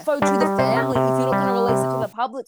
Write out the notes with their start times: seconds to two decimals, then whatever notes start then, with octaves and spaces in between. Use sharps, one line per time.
0.22 G3 D4
0.41 D#4
0.59 C3 C5
0.77 A#4
0.95 C3
1.32 G3
1.69 C3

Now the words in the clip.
info to the family if you're not going to release it to the public.